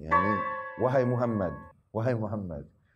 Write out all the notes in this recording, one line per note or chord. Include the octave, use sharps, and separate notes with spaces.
C5 C#5 A5 B5